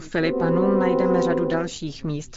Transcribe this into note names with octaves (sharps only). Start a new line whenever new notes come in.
B3 C4 F#4 G4 B4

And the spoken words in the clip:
Filipanům najdeme řadu dalších míst